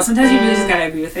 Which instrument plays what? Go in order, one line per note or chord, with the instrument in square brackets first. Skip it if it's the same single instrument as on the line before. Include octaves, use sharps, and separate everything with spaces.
[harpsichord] A#2 [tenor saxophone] G3 [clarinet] G5 [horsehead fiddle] B5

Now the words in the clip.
Sometimes you really just gotta agree with her.